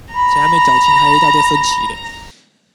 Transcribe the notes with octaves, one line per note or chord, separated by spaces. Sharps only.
A#5 B5